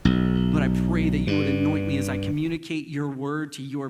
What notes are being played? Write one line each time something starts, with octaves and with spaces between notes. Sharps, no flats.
B1
G2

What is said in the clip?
Lord, I pray that you would anoint me as I communicate your word to your